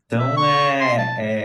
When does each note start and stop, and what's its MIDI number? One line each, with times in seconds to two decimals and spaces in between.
0.19 0.35 76
0.37 0.71 85
0.80 0.93 84
0.98 1.17 81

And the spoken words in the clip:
Então é,